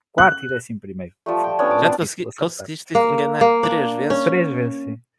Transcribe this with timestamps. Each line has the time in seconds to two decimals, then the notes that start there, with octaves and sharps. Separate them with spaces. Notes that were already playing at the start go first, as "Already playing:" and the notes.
0.18 F#6
1.26 F3 G3 A3
1.44 G5
1.59 B3 C#4 D4 C#5
1.71 D6
1.84 C4 A5
2.95 A#3
3.41 A#3
3.63 D4
4.10 C#4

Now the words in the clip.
Quarto e décimo primeiro. Já te consegui, conseguiste enganar três vezes? Três vezes, sim.